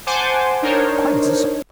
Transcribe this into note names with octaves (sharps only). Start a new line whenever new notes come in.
C5 F#5 G#5 A5 C6 D6
D4 D#4 A#4 C5 C#5